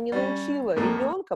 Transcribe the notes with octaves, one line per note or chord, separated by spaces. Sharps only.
G3 C#4
F2 A2 A3 A#3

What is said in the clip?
не научила ребенка